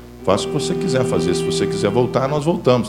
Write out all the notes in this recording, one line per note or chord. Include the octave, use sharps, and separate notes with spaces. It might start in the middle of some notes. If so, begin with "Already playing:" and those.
E3 B3 G4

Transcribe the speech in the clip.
faça o que você quiser fazer, se você quiser voltar, nós voltamos.